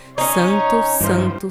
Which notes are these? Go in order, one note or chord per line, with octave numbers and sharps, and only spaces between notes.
C#4 D#4 C#5
G2 E3 C5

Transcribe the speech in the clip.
Santo, Santo,